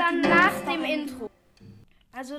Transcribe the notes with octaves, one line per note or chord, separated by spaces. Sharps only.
F3 C4 D5 B5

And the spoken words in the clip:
dann nach dem. Intro. Also